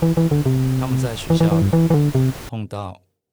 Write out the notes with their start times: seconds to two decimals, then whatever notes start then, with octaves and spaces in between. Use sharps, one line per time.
0.02 E3
0.17 E3
0.31 D3
0.46 C3
1.30 E3
1.40 E3
1.51 E3
1.62 G2
1.73 E3
1.90 E3
1.94 D3
2.15 C3